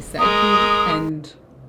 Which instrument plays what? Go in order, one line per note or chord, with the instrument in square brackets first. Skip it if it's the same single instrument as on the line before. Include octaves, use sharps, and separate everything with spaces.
[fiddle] G#3 A#4 [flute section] D#6